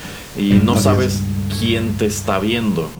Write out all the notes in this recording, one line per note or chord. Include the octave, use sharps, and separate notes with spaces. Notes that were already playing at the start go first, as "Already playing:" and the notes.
C#2 G2 A#2 G3